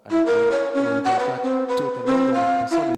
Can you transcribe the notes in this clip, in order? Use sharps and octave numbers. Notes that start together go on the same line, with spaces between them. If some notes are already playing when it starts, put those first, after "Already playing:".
E4
A#4
C#5
C#4
F#5
B4
C4
B4
C4
F5
E4